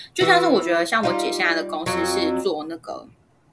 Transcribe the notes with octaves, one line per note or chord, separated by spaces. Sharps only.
E3 F#4
G3 D#4 F4
F2 F#3